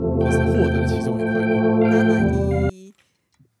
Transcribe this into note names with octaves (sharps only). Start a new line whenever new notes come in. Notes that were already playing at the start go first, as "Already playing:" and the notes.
Already playing: E2 C3 F3 A3
G5
G5
A2 F3 A3
G5
F5
G5
E2 C3 G3
F5